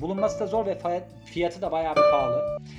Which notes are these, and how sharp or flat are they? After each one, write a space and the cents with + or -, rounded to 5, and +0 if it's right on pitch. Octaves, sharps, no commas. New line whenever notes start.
D5 -25
D5 +20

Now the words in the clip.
Bulunması da zor ve fiyatı da bayağı bir pahalı.